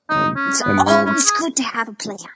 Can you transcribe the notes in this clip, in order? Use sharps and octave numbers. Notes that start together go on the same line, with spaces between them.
D#4
C#4
B3
C#4
C#4
G#4